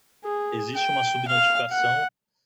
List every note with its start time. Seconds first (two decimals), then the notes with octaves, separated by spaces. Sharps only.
0.24 G#4
0.75 G5
1.28 F5
1.71 F#5